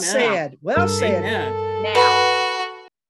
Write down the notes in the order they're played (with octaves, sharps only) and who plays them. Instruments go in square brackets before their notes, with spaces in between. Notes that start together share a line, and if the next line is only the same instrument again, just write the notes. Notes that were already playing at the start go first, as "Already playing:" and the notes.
[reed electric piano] G2 A#4 E6 [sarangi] A4
[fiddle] F#4 [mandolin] B4